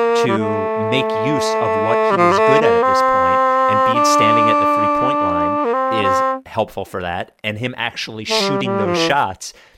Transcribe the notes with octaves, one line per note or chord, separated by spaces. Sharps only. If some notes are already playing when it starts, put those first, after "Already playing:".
Already playing: A#3
G3
A3
G3
F3
G3
A3
A#3
C4
D4
A#3
C4
C4
A3
G3
G3
F3
E3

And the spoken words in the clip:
to make use of what he is good at at this point and Embiid standing at the three point line is helpful for that and him actually shooting those shots